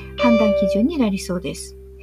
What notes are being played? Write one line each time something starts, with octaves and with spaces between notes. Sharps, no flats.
D5